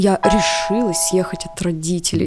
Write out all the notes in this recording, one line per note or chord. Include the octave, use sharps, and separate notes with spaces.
E5 G#5 B5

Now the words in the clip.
я решилась съехать от родителей.